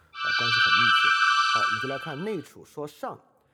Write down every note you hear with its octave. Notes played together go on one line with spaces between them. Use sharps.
D6 E6 F#6 G6